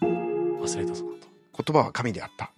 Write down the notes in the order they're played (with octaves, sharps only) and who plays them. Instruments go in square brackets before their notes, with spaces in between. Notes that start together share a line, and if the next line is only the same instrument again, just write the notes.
[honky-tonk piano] F3 A#3 G#4 F5 E7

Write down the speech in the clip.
忘れたその後。言葉は神であった。